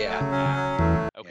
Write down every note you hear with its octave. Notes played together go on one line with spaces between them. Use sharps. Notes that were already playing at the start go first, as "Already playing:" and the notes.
Already playing: A3
F#3
C#3
C#4
F#3
E2 E3 A3